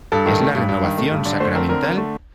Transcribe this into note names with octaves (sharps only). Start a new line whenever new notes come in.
G2 A4
D#3
A3
G2
G2
D#3
A3
G2
D3
A3 C5
C4 A#4
D3 A#4
D3
A3